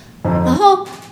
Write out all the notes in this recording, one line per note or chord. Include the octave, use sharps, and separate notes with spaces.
F2 D#4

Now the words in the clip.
然后